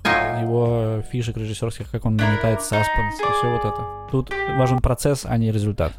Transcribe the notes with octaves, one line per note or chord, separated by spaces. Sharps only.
A2 F#3 D#4 F4 G#5
D4 E4 A#4
D#4
G#4 D5
G4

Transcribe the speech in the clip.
э, его фишек режиссерских, как он нагнетает саспенс и все вот это. Тут важен процесс, а не результат.